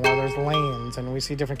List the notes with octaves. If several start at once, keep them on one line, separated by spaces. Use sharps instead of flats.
G#4 G5 A#5 G6 C#7 G7
D6